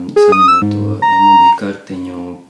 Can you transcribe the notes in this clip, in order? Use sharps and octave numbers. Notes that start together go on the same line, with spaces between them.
G#4
D#6
E6
G#2
A#5